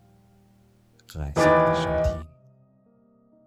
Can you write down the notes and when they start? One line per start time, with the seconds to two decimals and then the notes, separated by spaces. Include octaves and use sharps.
1.36 D#2 E3 D#4 B4 D6 A6